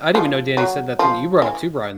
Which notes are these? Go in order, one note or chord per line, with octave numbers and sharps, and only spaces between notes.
F3
F#3
F3
E3